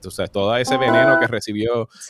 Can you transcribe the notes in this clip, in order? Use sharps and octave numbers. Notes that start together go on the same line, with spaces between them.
C4
E4 B4 B5 F#6